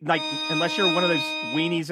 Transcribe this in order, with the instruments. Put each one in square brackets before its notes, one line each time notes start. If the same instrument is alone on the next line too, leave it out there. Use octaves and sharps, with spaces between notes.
[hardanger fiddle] D#4 D#6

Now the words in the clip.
like unless you're one of those weenies